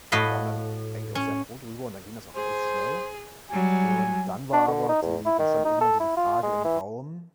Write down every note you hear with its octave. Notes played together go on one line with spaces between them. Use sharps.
A2 F#4 D#5 F5 B5
C#4
G#4 C5
F#3 G3 G#5
D4
D3
D#4
E2
E4
D#3
D#4
A4
E4
F4
G#3
E3